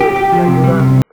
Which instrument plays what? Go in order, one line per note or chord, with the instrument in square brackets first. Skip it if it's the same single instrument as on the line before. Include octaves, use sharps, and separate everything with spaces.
[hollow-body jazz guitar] G4
G4
F3
C3
G3
C3